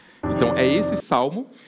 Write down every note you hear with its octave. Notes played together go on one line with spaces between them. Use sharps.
F2 C3 D#3 D4
D4